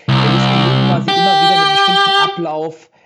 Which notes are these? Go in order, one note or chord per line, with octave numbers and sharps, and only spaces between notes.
C2
G4